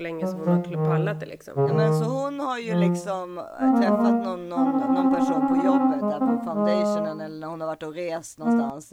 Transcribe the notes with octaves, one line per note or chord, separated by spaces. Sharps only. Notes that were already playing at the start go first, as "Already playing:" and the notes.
F#3
F3
D#3
C#3
D#3
F3
C4
A#3
G#3
A#3
C4
C#4
C4
C#4
C4
C#4
C4
C#4
C4
C#4
C4
C#4
C4
C#4
C4
C#4
C4
G#3
C4
A#3
G#3
A#3